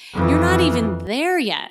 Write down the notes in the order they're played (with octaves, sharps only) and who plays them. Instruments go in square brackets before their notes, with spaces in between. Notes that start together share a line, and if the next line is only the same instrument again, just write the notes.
[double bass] F2 E3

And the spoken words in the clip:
You're not even there yet.